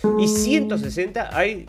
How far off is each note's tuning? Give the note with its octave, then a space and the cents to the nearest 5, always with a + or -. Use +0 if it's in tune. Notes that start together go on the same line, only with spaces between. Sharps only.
G#3 +40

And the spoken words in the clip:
Y 160 hay